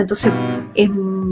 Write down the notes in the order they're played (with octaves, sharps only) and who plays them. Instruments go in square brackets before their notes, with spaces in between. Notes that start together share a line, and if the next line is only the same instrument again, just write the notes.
[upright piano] G#1 G#2 G3 B3 F4 [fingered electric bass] B2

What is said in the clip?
Entonces, es,